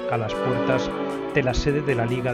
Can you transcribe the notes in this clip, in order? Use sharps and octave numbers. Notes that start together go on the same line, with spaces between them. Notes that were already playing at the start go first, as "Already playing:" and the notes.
Already playing: F#3 B3 A4 C#5
D3 G3 C#4 E4 B4 D5
F#3 B3 E4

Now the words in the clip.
a las puertas de la sede de la Liga